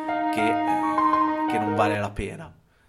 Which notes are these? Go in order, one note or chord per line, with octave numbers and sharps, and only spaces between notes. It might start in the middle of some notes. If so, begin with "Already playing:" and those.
Already playing: D#4
F5
F5
G#5
C#6
C6
C6
A#5
F#5
A#4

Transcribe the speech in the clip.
che, eh, che non vale la pena